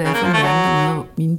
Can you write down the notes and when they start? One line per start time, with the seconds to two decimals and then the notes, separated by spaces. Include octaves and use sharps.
0.04 C#3
0.14 A#3
0.24 F3
0.33 A3
0.43 F#3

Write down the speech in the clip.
det er for en verden, der møder mine